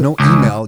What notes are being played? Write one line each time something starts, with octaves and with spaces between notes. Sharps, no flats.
C#2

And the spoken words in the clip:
no email.